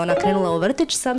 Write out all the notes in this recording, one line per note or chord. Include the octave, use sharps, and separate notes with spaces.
C#5
F4
G#4